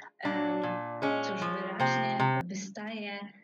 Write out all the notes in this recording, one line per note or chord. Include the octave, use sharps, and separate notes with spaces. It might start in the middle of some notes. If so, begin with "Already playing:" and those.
A#2 D4
A#2
G#3 C#4
F3
C3 C4
C3